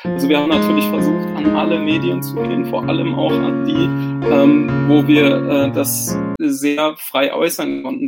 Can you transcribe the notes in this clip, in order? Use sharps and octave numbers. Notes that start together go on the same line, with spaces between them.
F3
G#3 D#4
F3
G#3 D#4
C#3
A#3 C#4 F4
C#3
A#3 C#4 F4
C#3
A#3 C#4 F4
C#3
A#3 C#4 F4
A#2
F3 G#3 C#4